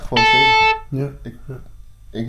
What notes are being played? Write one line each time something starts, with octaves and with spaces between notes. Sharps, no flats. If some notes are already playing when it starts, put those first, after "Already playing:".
A4